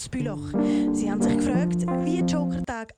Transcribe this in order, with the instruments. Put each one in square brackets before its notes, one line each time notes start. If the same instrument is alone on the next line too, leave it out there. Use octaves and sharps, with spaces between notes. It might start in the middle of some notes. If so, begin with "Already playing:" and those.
[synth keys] D3
G3 A#3 D4
D3
G3 A#3 D4
F3
C4 F4
F3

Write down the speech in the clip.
zu Bülach. Sie haben sich gefragt, wie Joker-Tag